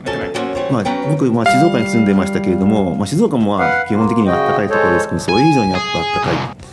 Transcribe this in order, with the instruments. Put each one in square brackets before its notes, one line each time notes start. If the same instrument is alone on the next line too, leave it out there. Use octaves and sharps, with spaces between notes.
[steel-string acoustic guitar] B2 F3 C#4 A4 G#5 A5
F#3 G3 A#3 C4 C#4 F#4
E3 G3 C5 C#5
F#3 B3 C#4 B4 G5 A#5
[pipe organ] G3 [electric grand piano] F5
[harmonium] B4 F5 F#5
A#3 F4
C#3 F#4 D#5 G5
G#3 A4 C5 C#5
[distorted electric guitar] G#5
G#4
C2 A#2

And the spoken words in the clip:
あったかいまあ、僕、まあ、静岡に住んでましたけれども、まあ、静岡もまあ基本的には暖かいところですけどそれ以上にやっぱ暖かい。